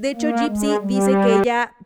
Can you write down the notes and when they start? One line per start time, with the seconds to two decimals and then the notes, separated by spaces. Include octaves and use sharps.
0.16 A#3
0.48 G#3
0.80 G3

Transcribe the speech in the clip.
de hecho, Gypsy dice que ella